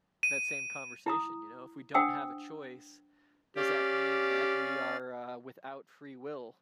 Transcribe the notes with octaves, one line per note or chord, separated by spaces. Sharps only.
D#7
E4 A#5 D#6
D4 C5 F#5 G5 D#6 E6
C#4 G4 D5 F5